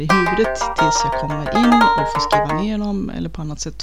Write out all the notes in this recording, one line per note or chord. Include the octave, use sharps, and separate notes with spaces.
D3 G4
G#3
C3
G3 A#3
C3 A#4
G3
A#3
C3
D#3 A#3
C3
G#4
D#3 A#3 G4
G#4
D3 A#4
G#3
D3
G#3
D#3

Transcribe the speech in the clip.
i huvudet tills jag kommer in och får skriva ner dem eller på annat sätt